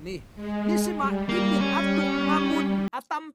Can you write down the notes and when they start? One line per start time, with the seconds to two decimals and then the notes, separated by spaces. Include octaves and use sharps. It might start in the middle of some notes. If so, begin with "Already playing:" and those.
0.35 G#3
0.96 G3
1.29 A#3
1.60 C#4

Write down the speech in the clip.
ni. Nisima imit atuk namun atam